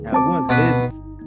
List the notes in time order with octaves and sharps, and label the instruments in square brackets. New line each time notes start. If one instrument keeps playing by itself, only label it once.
[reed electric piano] C4 A5 D6
[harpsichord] B2 B4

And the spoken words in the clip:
né, algumas vezes